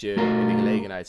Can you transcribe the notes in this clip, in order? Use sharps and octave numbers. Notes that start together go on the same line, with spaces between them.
A3 F#4 A#4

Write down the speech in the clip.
je in de gelegenheid